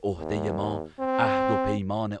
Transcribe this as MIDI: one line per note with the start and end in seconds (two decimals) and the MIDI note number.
0.18 0.84 39
0.99 1.75 60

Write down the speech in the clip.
عهده ما عهد و پیمان